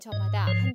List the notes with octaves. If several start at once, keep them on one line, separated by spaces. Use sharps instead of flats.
G#2 D#5
F3 C#5